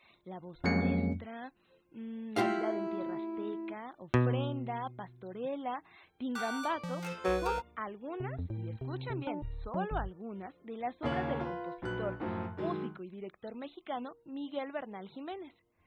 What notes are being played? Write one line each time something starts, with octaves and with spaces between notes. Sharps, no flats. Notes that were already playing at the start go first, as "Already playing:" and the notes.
F2 F#3 G#3 A#3 C#4 C#7
A3 E4 F4 G4 F5
B2
G4 A#4 F#5 D6 F#6
D5
F3
F4 A4 C5
B1 F#3 B4
A#4 C5 A#5 E6
C3
F2
A2
C3
C3
D4
D1
F#3
G#1
D#2 C#3 A#3 C#5 F#7
F4 B4
A#1 F#3 B4 F#6
F#2 A2 F3 F#3
D#3 F#3 G#3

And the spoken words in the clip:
la voz nuestra, mm, Navidad en tierra azteca, ofrenda, pastorela, tingambato, son algunas, y escuchen bien, solo algunas de las obras del compositor, músico y director mexicano Miguel Bernal Jiménez.